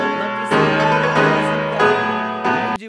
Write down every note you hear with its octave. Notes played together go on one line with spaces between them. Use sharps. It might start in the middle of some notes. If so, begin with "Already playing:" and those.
Already playing: B2 G#3 C#4 A4 C#5
D#2 D#3 G#3 C#4
A4
B4
C#5
D#2 D#3 G#3 C#4 B4 D#5
A2 F#3 B3 G#4 B4
A2 F#3 B3